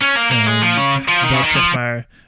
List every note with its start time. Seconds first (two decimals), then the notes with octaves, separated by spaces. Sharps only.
0.02 C#4
0.17 A#3
0.32 A#3
0.47 G#3
0.62 F3
0.77 C#3
1.08 F3
1.24 D#3
1.33 C#3
1.44 D#3
1.54 F3